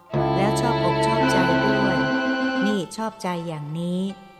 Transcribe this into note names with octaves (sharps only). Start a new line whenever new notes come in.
C#2 E4 A4
C4 F#6